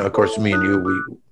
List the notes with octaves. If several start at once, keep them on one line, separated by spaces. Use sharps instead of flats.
E4 A4 C#5 A5
E5
D4 E4 C#5 D#6 F#6
D6 E6 F#6